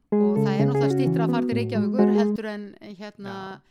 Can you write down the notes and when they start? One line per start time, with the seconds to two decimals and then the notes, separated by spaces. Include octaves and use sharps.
0.12 G#3 G#4
0.36 C#3 A4
0.59 C#3 G#4
0.75 G#4
0.83 C#4
0.90 F#4
1.06 E3
1.29 B3
1.52 A2
1.75 G#3
1.99 G#3 F#4
2.15 G#4